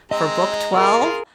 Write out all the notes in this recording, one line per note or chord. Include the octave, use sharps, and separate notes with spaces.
G#3 C4 D#4 D#5 A#5
F4 G#4 A#4